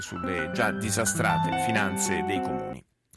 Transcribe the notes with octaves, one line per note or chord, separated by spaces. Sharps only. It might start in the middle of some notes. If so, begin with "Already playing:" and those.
Already playing: F#6
E6
C4
F#6
G3
G6
G2
F#6
E3
A5
C4
F#5
G3
F#4
C4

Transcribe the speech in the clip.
sulle già disastrate finanze dei comuni.